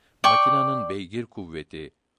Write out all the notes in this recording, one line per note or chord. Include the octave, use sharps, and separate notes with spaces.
D5 G5 C#6